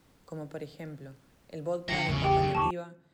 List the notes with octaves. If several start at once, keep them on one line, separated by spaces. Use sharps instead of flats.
D3 F3 E5 G5 A#6 C#7
A1 E2 C#3
G4 G5 D6
F#2 A#2 D3
D#2 D#3 A5 C#6 D6